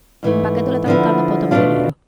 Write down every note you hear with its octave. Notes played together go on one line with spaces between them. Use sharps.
G#2 E3 A3
D3 F3 B3 E4
B2 A3 D4 F4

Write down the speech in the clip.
¿Para qué tú le estás buscando por todo mi dinero?